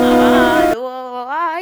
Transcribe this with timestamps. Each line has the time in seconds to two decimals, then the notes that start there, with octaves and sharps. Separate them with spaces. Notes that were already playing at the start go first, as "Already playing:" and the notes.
Already playing: B3 D#4 F4
0.11 D#4 F4
0.33 E4 F#4
0.55 D#4 F4